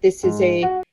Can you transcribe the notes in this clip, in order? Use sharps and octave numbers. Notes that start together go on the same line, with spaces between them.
G#2
F#4